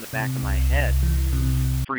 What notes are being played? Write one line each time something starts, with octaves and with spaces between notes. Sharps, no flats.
C3
C2
C2
E3
C3